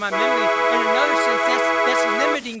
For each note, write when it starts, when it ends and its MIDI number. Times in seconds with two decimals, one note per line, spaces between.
0.12 2.34 64
0.12 2.34 68
0.12 2.34 71
0.12 2.34 76
0.12 2.34 85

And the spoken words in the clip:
my memory. In another sense, that's, that's limiting